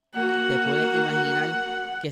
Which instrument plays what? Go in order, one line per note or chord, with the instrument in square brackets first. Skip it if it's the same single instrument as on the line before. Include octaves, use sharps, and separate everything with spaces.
[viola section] A#3 F#4 [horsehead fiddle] F#5